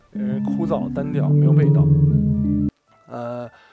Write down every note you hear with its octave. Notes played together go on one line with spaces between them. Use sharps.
G#3
C#3
C#4
C#2
B3
F#3
D3
D3
E3
C#3
E2
E2
G#3
C#3
D4